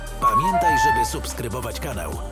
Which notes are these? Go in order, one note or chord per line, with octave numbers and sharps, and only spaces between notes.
C#6
C#6
A#5
F5
A5